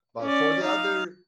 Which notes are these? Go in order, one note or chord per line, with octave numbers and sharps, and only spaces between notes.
C#4 D5
D#4 F5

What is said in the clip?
But for the other